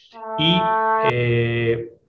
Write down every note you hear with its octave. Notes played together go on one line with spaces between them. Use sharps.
A3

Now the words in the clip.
Y eh,